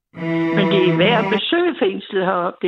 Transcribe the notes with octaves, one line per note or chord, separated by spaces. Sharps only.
E3
G3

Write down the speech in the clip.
Men det er værd at besøge fængslet heroppe.